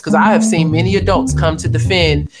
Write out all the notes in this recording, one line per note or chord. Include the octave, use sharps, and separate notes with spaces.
G#3
A3
E3
A#2
F2
F#1
C4
D2
F2
A#2
F2
D2